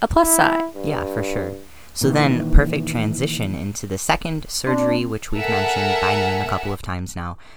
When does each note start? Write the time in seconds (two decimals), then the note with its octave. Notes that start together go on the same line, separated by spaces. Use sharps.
0.21 E4
0.76 G2
2.01 A#2 D#3 E3
4.67 C4 D4
5.35 A4 A#4 E5 F#5 G#5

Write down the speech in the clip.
a plus side. Yeah, for sure. So then, perfect transition into the second surgery, which we've mentioned by name a couple of times now,